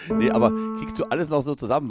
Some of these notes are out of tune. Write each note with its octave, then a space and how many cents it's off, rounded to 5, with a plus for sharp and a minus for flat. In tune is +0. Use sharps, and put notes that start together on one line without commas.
A3 +0